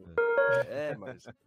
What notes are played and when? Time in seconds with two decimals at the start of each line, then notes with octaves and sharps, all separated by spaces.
0.18 A#4
0.38 C#5